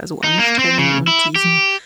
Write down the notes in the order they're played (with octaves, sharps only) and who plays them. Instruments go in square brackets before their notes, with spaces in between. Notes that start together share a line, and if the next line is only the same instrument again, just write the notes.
[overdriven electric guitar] D#4
A#3
C4
C#3
E4
G4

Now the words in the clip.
also anstrengen und diesen